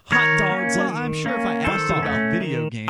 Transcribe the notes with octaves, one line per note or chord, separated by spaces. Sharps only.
D#3 A#4 C#5
A#3 C#4
D#3
A#3 C#4
D#3 A4 C5
A3 C#4
D#3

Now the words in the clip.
hot dogs. well i'm sure if i asked football. it about video games